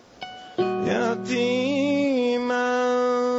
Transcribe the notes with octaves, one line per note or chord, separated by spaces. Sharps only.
F#5
A#2 G3 F#4 D#5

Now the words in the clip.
يتيما